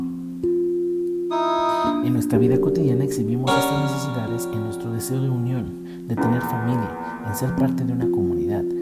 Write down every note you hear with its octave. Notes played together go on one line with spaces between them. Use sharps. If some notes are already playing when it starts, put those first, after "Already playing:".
D#4 E4 D#6
F#2
G3 C#4 A#4 C#5 F#5
E2 A#2